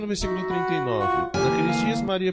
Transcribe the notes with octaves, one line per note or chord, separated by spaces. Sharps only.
D#4 F#4 E5
F#5 B5
F4 F#5 C#6
D3 E3 A#3 G4 G#5 F6
F5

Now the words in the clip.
no versículo 39. Naqueles dias, Maria